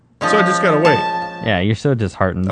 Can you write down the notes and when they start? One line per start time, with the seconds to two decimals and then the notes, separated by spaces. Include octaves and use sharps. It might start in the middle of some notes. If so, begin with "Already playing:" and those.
0.21 F3 G#3 C#4
0.85 A5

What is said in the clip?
so I just gotta wait. yeah. You're so disheartened.